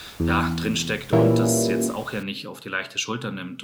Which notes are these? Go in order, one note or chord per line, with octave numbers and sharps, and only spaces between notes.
E2
A#2 E3 G3 A#3 C#4 E4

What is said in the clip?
ja, drinsteckt und das jetzt auch ja nicht auf die leichte Schulter nimmt.